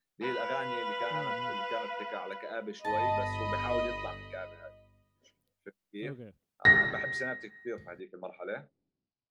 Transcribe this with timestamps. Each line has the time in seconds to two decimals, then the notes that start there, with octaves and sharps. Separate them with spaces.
0.22 B4 F5
2.85 G1 D#5 A5 B5
6.65 A#6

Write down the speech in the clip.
اللي هي الأغاني اللي كانت مم. اللي كانت هيك على كآبة شوي بس هو بيحاول يطلع من الكآبة هاي. فهمت كيف؟ okay. بحب سنابتك كثير في هذيك المرحلة.